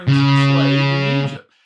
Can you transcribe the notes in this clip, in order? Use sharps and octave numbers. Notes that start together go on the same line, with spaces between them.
C#3